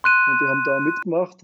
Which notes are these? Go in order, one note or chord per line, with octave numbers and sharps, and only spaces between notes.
C6 F#6 D#7